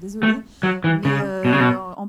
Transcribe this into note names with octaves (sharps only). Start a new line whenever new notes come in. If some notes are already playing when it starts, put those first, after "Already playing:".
A3
F#3
E3
C#3
B2
C#3
B2